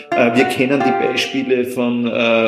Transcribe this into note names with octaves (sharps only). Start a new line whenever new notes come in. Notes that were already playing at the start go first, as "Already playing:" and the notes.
Already playing: D3
F4
F#4
F4 G4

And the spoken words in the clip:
Äh, wir kennen die Beispiele von äh,